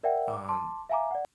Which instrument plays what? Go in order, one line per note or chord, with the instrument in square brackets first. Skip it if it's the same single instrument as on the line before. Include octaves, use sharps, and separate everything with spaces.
[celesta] A#4 D5 E5 F#5 G5
D6
A5 C6 D6
E5 F5 G#5 A#5 D6
D5 F#5